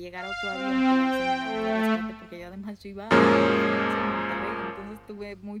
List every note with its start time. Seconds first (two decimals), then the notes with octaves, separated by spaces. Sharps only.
0.14 F5
0.51 C4
0.99 G5
1.40 A3
3.11 F#2 A#2 F3 G#3 A#3 C#4